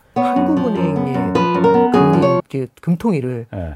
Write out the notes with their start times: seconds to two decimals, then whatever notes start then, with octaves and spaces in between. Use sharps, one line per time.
0.16 B3 C#5
0.36 F#2
0.57 F3
0.75 F#2
0.96 B3
1.14 F#2
1.35 F3 B4
1.54 F#2
1.64 A#4
1.74 B3
1.94 F#2 G#4
2.13 F3
2.22 C#5